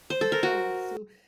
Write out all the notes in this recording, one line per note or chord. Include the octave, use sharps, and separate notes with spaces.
C5
A4
A#4
F#4